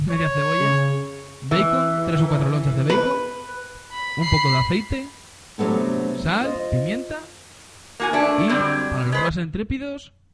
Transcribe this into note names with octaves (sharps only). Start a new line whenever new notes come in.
C#5
C#3
E3
B4
B5
B5 C7
C3 F#3 G#3 A3 B3 D4
F4 C5 D#5
A#3 F#4 G#5
A3 D4
D3 F#3 G3 C4
G#3 B4 C5